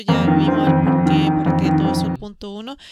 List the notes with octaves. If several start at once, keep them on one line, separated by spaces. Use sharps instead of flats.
F2 A#3
D#3
D#3 C4
F2
F2
D#3
D#3
F2
D#3
F2